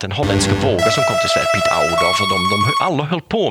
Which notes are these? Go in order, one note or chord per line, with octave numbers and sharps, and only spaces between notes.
G2
E5
C#6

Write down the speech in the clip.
Den holländska vågen som kom till Sverige, Piet Oudolf och de, de alla höll på